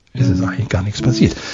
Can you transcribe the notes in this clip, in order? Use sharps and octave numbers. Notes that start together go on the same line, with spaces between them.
B2 F#3 C#4
D3 A3 E4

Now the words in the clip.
ist es eigentlich gar nichts passiert.